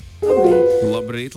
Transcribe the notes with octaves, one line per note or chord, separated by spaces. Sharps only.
G#4
C5
F#4
F4
B4